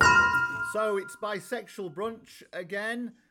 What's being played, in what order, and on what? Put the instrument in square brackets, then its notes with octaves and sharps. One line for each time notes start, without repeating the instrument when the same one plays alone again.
[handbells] B5 C6 A#6 [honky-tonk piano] F6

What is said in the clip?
So it's bisexual brunch again.